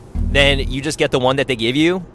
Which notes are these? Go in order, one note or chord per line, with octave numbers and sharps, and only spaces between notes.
D#1 F#2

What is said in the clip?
then you just get the one that they give you.